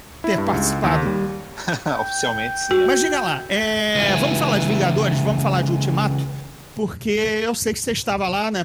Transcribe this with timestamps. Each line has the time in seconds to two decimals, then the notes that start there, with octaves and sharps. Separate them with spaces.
0.24 E4
0.38 G2
0.53 C#2
0.84 D#2
1.06 G3
1.93 G5
2.71 F#4
3.95 C#2 E3